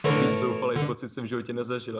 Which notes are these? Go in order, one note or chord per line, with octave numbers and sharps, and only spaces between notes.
A2 D3 E3 A3 E4 A#4
D3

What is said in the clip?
víc zoufalý pocit jsem v životě nezažil.